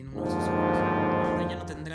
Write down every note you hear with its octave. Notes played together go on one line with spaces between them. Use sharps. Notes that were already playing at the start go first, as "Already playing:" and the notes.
D#2 G#2 D3 F3